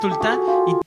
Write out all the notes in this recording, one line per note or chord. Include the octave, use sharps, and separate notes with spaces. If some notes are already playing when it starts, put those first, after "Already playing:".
Already playing: A4
G4
F#4 G#4
F4 G4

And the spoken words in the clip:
tout le temps Ils te